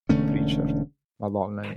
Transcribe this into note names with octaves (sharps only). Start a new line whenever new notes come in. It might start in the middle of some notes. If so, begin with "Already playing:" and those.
E1 D3 A3 C#4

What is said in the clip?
Preacher madonna mia.